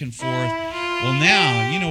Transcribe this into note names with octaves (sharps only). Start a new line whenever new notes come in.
E4
F4
G4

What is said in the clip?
and forth. Well, now, you know